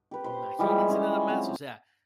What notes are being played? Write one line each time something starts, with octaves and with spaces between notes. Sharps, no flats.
G4 B4
C5 C6
E3 F3 G3 G#3
C#4 E4
F#3 C4